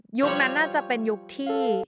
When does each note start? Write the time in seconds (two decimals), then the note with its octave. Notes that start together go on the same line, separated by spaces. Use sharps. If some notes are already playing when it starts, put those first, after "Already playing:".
0.23 F3 G3 C#5
1.46 A4 F5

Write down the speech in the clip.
ยุคนั้นน่าจะเป็นยุคที่